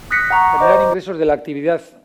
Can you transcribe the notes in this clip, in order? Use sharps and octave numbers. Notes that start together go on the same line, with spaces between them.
D#6 F#6 A#6 B6 C#7
F#5 G5 A#5 C#6
C5 D#5 A#5 D6